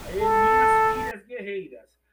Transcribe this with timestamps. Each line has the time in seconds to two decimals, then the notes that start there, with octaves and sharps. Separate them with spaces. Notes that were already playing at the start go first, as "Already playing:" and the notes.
0.20 A4